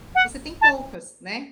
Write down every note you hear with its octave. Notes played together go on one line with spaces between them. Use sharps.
F#5
A5